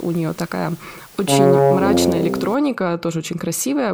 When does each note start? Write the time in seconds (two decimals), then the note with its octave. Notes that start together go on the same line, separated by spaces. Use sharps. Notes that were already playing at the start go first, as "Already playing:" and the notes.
1.28 C#3
1.79 F2
2.14 C2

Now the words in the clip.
У нее такая очень мрачная электроника, тоже очень красивая.